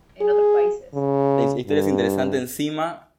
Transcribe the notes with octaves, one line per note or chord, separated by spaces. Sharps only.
G#4
C#3
G2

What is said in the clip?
en otros países? La historia es interesante encima.